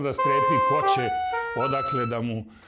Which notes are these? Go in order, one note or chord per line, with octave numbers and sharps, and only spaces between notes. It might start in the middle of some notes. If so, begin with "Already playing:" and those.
C5
G4
F#5
A#4
E6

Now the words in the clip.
da strepi ko će odakle da mu